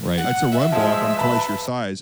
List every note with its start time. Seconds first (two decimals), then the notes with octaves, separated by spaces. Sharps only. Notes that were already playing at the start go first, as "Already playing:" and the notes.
0.17 F#5
0.52 E5
0.72 F3 G#3
1.17 B4 A5 B5